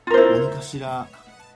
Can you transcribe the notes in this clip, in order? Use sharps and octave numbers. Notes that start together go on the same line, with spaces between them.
E4 F4 A#4 C5